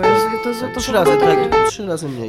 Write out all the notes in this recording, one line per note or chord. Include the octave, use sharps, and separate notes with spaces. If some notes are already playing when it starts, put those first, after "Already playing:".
A4
G#4
G4
A4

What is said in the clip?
rok, Jest, tak. to, jest, tak, to trzy są w ogóle razy, takie... tak, trzy razy mniej.